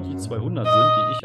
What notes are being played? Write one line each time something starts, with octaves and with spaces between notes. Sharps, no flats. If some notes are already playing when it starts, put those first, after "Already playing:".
Already playing: F#2
A#2
D#5